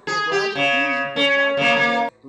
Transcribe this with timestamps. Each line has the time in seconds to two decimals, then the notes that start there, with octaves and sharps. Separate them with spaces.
0.07 G#4
0.32 G4
0.55 C#3
1.16 C#4
1.57 C#3 A#3
1.77 A#3